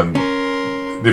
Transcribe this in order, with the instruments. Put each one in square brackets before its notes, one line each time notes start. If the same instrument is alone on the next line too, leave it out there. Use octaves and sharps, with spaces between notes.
[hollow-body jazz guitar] C#4 [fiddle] A#4 C6